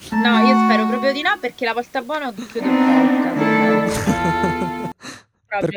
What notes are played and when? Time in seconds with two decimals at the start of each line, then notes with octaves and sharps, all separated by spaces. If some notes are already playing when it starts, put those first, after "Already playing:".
0.12 A3 A5 A#5
0.33 F#4
2.60 B3 C4 D4 D#4
3.33 D#3 A3 D4 E4 A4
4.04 E2 F4 A4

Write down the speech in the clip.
No, io spero proprio di no, perché la volta buona chiudo il podcast. per